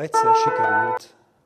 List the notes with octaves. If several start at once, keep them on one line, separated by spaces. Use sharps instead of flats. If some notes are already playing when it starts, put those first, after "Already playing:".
A4
B4
F#5